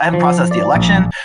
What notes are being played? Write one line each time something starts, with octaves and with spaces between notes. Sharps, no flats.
F3
D5
A#1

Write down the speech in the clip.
I haven't processed the election.